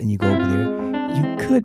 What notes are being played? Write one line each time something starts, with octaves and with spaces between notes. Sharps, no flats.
C4 F4
E4
C4 F4
G#4
G#3
C4
C4 D4
E3 D4
G#3 C4
C4 G#4